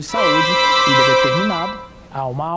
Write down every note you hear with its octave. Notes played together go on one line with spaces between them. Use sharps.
C5 B5 D6 E6